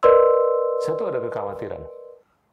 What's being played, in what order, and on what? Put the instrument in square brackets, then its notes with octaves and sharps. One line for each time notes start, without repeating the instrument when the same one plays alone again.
[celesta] A#4 B4 D5 D#5 C6 E6